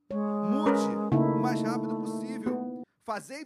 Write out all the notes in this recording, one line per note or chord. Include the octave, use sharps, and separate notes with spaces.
G#3 C#5
C#4 A#4 B4
C#3 A3 A#3 D#4 E4
B3